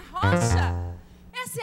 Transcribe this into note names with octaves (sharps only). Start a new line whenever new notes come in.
G2
F3
A#2
F2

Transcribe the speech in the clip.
rocha. Essa